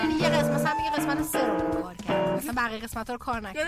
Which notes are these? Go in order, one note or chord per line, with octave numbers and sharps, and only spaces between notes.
D#4
D3 D#3 A#3 B4 D5
A5
D3 D#4 F5
D#4 E4 G#4 A#4 C5 G#5
C3 E3 F#3 G#4 D5 A#5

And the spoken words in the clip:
یعنی یه قسمت مثلا میگه قسمت سه رو من کار کردم. مثلا بقیه قسمت رو کار نکردم.